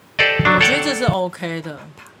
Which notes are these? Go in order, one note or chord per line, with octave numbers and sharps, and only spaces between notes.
G4 A4 C5 D5 D#5
F#3 D4
A4 C#5 D5 F#5 G5 A5